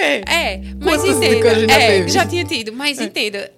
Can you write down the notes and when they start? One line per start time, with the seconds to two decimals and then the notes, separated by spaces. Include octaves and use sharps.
0.24 C2
0.96 G2 A4 D5 G5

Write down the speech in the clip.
É, mas entenda. é, já tinha tido, mas entenda.